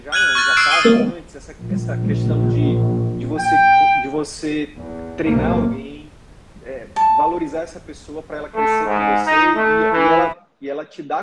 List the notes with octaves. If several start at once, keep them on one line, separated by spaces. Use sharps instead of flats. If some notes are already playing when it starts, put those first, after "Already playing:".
F6 F#6 G#6 D#7 F#7
C#6 F6 A6 F#7
C#6 E6 G#6 C7 D7 E7
D#6 C7 D#7 G7
A#1
G5
E2
B1 A2 C3 A#3
A5
A3
G#2
D#4
A3
E3